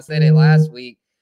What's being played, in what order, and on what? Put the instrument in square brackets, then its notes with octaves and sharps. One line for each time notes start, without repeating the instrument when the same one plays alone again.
[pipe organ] D#3